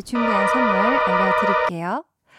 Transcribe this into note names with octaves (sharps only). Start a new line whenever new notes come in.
A#4 B4 D5 D#5